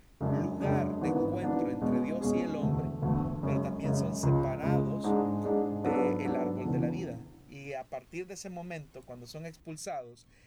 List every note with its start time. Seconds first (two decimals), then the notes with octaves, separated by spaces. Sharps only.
0.20 F#2 C#3 G#3 D4
0.60 F#2 C#3 G#3 D4
1.01 G#1 G#2 E3 B3 D4
1.42 G#1 G#2 E3 B3 D4
1.81 B2 G#3 C#4 G#4
2.21 B2 G#3 C#4 G#4
2.61 E1 D2 D3 A3
3.02 E1 D2 D3 A3
3.43 F#2 C#3 G#3 C#4
3.83 F#2 C#3 G#3 C#4
4.23 C#2 C#3 G#3
4.63 C#2 C#3 G#3
5.04 G#2 G#3 D4 G#4
5.44 G#2 G#3 D4 G#4
5.84 G#2 F#3 B3 D4 A4
6.25 G#2 F#3 B3 D4 A4
6.65 E1 E2 C#3 E3